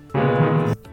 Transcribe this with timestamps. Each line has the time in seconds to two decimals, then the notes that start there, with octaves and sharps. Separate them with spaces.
0.14 A#2 C#3 G#3 B3
0.40 D#3